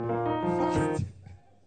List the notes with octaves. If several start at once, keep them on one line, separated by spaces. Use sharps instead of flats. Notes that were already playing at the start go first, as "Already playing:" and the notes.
Already playing: A#2
A#3
D#4
F3
D#4
D#3